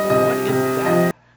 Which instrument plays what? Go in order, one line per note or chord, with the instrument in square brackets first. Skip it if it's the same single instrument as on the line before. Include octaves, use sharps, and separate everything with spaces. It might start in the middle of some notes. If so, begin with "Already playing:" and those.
Already playing: [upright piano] G3 D#5
C3 D#5
C3
F3 D#5